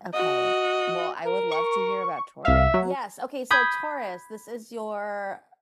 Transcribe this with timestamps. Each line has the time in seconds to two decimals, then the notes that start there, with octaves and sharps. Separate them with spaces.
0.14 F#4 D#5
1.26 A#4
1.52 C#6
2.45 C2 E5 F5
2.74 F#3
3.51 B5 D#6 G6 G#6